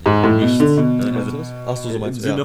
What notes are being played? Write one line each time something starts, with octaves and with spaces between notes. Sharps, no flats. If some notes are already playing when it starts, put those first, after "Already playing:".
G#2
A2
B2
D3
B2